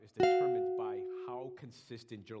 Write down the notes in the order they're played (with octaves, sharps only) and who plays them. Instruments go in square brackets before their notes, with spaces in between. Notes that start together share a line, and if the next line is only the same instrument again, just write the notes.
[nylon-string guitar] F#4 F5